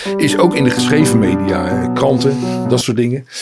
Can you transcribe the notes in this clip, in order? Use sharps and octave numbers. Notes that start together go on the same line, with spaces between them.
G3
D4
B3
B2
G3
D4
F#3
B2
B3
B2
F#3
B2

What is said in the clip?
is ook in de geschreven media. kranten, dat soort dingen.